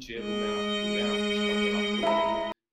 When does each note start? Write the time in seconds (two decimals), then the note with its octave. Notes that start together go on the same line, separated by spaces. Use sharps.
0.20 G#3 D#5
2.03 E4 A#5